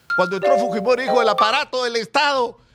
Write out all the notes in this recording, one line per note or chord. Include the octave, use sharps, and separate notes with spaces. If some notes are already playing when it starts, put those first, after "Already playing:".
F6
G4 D5 F5
A4 C5 D#5 G5
D6